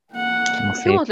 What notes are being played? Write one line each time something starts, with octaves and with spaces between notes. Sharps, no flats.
A#3 F#5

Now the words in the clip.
no sé,